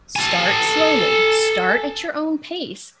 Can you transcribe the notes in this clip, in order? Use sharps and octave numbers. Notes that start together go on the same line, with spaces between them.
A4 G#5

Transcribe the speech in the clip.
Start slowly. Start at your own pace.